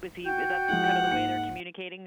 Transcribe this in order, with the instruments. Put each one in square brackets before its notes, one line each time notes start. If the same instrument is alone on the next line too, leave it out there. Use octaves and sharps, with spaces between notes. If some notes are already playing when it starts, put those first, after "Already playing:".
[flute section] F#4 G5 G6
[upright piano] F3 G#3 E4 [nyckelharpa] F#5
[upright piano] G#2 A#3 C#7